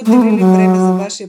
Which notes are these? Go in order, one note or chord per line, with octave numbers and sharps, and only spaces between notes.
A3
B3
A3
G#3
F#3